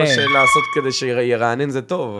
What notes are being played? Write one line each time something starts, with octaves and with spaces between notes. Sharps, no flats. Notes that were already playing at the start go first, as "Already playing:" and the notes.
A6
G6
C#6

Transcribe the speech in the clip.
מה שלעשות כדי שירענן זה טוב.